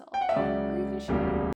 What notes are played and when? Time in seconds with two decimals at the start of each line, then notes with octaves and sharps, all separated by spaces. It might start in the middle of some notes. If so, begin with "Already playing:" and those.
0.14 G5
0.21 F#5
0.29 E5
0.36 C#2 C#3 F#3 D5
1.08 E1 D2 C#3 G3 A#3